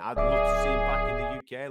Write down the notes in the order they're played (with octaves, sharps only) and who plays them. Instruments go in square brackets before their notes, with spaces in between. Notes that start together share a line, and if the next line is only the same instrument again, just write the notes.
[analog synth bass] D1 [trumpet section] G#4 [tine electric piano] D5 E5 D6